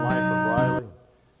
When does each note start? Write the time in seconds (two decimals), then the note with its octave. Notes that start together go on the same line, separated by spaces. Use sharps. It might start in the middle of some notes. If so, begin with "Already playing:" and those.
Already playing: C3 D#4
0.10 F#3
0.56 C3 D#4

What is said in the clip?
life of Riley.